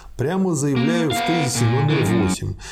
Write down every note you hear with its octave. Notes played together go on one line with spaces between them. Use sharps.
A#3
B3 F5
A#2
D#3 E3
F#2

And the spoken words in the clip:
прямо заявляю в тезисе номер 8.